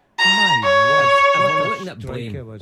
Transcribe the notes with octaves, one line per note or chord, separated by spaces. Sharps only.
A#5
C#5